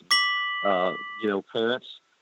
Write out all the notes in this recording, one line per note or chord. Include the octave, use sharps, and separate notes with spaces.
D6 B6 F#7